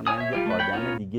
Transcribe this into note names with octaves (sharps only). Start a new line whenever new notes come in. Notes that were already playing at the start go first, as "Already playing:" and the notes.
C#5 G#5 D#6
C#5 E5
G3 F4 G4
A3 B4
C#5 G5 B5
B3 C#4 F4 A#4 C#5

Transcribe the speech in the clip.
من یه آدم دیگه